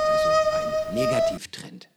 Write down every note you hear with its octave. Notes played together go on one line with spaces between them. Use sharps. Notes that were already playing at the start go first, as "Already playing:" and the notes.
Already playing: D#5
D#5
E5